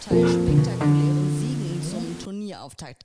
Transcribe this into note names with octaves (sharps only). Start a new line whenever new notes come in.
F2 B2 F3 A#3
A#2
D3
B2
D3
B3